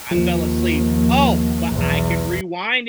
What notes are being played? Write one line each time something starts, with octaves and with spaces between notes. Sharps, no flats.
D#2 F3
B1 E2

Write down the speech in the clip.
I fell asleep. Oh, but I can rewind